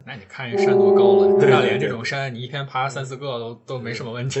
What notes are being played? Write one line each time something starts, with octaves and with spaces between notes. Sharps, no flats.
G3 G#3 F#4 G4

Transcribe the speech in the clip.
那你看山多高了？对对大连这种山，你一天爬三四个都都没什么问题。